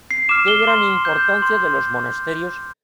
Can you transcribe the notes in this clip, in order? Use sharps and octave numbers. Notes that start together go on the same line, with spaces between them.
C7
D6 F6 E7
G7
C6
G6
C6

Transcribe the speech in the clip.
Qué gran importancia de los monasterios